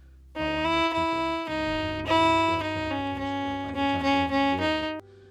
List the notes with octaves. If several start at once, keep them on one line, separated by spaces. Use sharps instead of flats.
D#4
E4
E4
D#4
E4
D#4
C#4
C#4
C#4
C#4
C#4
D#4